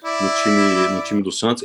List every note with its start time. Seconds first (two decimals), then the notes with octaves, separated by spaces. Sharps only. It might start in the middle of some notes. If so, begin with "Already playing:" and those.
0.05 E4 D5 E5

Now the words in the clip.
no time, no time do Santos.